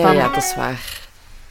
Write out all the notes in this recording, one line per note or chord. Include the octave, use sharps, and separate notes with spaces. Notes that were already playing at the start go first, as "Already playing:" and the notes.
G#4
E4
C#4
G4
F#4